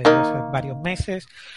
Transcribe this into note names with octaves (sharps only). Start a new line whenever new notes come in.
D#3 A#3 D#4